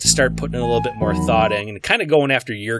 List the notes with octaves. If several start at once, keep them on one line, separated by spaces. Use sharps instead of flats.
A1
G#5
E2 D#3 F#3 B5
B5